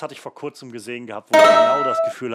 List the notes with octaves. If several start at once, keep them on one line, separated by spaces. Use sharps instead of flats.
D#4
D#5
E5